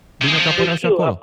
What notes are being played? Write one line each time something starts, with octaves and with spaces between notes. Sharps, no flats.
C3
G#3
F3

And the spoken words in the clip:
Bine că apăreau și Păi știu, acolo.